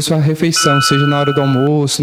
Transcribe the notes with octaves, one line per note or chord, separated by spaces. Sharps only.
E6 F#6 D#7 F#7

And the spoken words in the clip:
sua refeição, seja na hora do almoço,